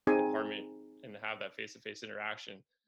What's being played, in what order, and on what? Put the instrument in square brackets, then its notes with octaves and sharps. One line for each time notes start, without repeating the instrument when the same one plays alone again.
[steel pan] C4 D#4 G#4 G#5